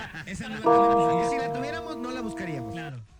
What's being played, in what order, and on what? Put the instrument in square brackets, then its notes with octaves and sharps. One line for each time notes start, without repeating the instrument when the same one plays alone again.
[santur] A#3 E4